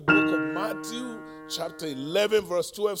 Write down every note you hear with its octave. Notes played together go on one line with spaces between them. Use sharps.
D#3 F6 E7